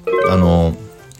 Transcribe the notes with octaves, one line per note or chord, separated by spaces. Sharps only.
A#4
F#4
C#5
G#4